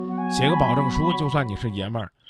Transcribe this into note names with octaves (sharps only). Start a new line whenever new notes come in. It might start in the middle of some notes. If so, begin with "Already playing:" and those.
Already playing: F#3 B3 F#4
F#5
G#5
B5